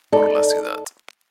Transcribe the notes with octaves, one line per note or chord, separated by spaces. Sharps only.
D#4 A4 D5